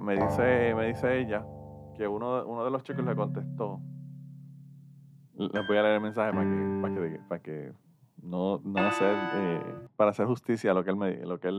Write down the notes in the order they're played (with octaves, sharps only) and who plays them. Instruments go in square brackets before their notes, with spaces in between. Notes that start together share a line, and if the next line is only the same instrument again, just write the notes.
[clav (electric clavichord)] D2 G2
[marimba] C#3 F3 A#3 B3
[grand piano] G6
G2
[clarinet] E4 [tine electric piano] F4 D5 D#6 [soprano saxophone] F#5 [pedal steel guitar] A5